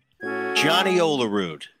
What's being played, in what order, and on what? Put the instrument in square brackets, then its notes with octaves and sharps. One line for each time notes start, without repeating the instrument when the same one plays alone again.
[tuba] A2 [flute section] C#4 A4 G#6 [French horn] F#4
[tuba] G#3 [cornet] G#4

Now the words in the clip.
Johnny Olerud.